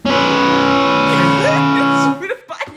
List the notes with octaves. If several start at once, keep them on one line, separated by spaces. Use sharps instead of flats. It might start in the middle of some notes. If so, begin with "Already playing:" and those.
C#4 B4